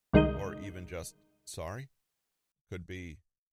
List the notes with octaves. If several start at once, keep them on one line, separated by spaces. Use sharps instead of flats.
C2 D#3 G#3 D#4 D#6 G6